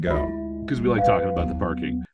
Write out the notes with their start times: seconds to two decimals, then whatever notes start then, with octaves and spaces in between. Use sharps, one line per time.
0.07 D2 G#3 E4 F4 E5
0.75 A1 G3
0.98 F3 G#3 B4 F5
1.36 D#2 F#3 B3